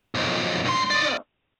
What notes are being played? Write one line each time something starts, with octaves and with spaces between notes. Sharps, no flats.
B1 F2
G2 C6
D5 D#5